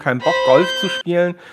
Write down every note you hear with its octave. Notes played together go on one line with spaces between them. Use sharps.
C5 B5
G6